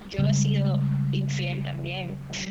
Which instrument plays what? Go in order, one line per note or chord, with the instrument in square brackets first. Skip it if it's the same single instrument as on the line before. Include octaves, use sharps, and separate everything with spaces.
[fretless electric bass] C#3 G3 G#3